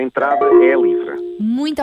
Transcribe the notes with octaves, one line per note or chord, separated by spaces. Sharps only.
D5
F5
G#4
F4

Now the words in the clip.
entrada é livre. Muito